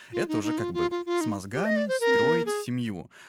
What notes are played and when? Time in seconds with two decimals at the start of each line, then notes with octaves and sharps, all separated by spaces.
0.12 F4
0.28 D#4
0.43 D#4
0.58 F4
0.74 F4
0.91 F4
1.06 F4
1.21 D#4
1.53 G4
1.65 D#5
1.76 D5
1.88 C5
2.00 A#4
2.46 G#4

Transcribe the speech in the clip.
это уже как бы с мозгами строить семью.